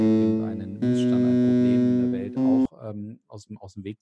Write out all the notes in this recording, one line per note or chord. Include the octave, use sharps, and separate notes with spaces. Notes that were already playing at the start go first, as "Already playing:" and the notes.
Already playing: A2
B2
C3